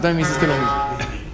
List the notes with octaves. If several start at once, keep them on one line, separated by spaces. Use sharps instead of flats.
F3
C3
F3
C3
C#3